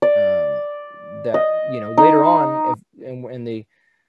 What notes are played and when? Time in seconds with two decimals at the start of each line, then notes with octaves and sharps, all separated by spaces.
0.02 D5
1.34 D#5
1.98 D#4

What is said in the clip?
Um, that you know later on, if in, in the